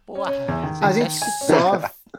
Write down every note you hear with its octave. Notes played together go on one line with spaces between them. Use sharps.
C#4
C#4
E2
D#3
D#3
G#5
C#4